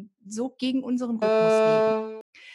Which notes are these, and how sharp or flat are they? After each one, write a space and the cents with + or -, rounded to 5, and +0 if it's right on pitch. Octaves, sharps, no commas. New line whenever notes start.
A3 -5